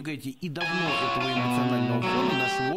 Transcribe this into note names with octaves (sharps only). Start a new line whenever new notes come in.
E3 G#5
F4 C#5
F4
B2
F#3 A3
G4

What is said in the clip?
говорите, и давно этого эмоционального фона нашего